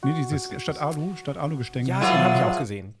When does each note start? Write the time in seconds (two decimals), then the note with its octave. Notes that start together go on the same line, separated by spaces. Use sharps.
0.03 F#4
2.01 F3 F#3 G#3 A#3 B3 E4 F4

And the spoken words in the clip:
Nee, dieses statt Alu, statt Alu-Gestänge. ja, den habe ich auch gesehen.